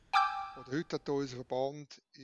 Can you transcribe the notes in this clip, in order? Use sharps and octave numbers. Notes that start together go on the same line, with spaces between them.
G5 G#5 D6 E6 G6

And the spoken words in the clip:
oder heute hat unser Verband